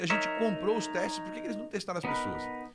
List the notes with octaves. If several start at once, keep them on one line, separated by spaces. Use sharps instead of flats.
D#4 A#4 C#5 E5
B3 D#4 A#4 B4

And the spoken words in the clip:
A gente comprou os testes. Por que, que eles não testaram as pessoas?